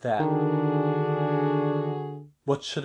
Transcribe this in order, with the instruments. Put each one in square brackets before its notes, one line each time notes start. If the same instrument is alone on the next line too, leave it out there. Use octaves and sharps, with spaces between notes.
[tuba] D3 [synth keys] D#3 [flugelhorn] D4 [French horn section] F#4 G#4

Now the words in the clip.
that, what should